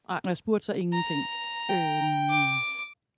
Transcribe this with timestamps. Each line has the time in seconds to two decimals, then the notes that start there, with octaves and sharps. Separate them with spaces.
0.93 A#5
1.70 G5
2.29 D6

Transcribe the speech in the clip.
Nej. Og jeg spurgte så ingenting. Øhm,